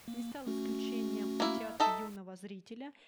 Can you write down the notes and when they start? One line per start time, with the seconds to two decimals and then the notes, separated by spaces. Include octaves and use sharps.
0.08 A#3
0.47 A3 C#4 F#4
1.40 A#3 E4
1.80 D#4 A4 E5